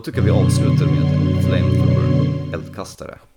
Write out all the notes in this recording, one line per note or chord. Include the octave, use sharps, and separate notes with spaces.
F#2 B2 D3 C#5 C6